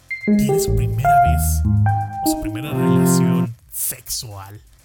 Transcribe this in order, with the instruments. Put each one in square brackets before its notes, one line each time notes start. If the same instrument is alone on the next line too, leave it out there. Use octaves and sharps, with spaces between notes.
[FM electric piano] C7
G#3
G4
A1
F5
D#2
G#2
G5
D#4
[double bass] C3 F3